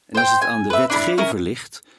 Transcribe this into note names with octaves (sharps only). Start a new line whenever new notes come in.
C5 G5
G#5
B4 E5
D4 E4 B5
C#4 E4 A#4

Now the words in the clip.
En als het aan de wetgever ligt,